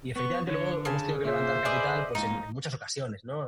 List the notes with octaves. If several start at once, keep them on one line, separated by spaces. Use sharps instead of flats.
B3 C#6
D3 C#5
C#3 G#5 A5
A#2 C5 E5
G#4 B4 D5 D#5
G#2 A#3 D#4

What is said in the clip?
Y efectivamente luego hemos tenido que levantar capital, pues en, en, muchas ocasiones, ¿no?